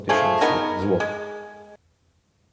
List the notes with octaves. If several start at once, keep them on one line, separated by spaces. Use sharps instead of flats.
F3 A3 G#4 C5
G#3 B3 D#4 A#4
G#3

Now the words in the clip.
tysięcy złotych.